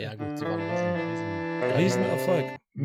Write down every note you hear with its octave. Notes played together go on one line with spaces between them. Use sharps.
D3
D3
E3
D4
F3
E3 D4
B2
C3
B2
C3
C3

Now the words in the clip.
Ja, gut, die waren riesen, riesen. Kaliber. Riesenerfolg. Mhm.